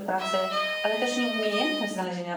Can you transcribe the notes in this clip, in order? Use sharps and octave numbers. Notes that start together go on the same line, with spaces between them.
E5
D#5
D#5